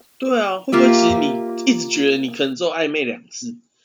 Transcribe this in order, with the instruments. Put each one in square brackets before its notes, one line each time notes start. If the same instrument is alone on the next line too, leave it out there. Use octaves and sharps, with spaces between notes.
[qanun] A#3 F4 G4 E5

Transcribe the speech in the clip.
对啊，会不会其实你一直觉得你可能只有暧昧两次，